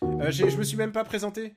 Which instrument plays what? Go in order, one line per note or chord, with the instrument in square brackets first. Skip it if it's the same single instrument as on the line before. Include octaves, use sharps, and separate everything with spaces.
[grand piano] D#2 F#4
C#3
C#3 G#4
C#3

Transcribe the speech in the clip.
Euh, je me suis même pas présenté.